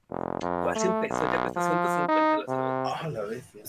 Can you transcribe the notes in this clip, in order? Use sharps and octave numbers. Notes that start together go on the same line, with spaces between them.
F1
F2
A3
B1
F3
D#4
C3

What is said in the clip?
¿Cuál 100 pesos? Ya cuesta 150 la cerveza. Ah, la bestia.